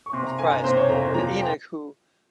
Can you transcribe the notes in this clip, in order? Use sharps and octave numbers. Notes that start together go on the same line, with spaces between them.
C#6
C3 C6
A#5
G1 G#5
A#5
C3 C5
C#5
F2 A#5
F3 A#5
G5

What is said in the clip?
of Christ, or the Enoch who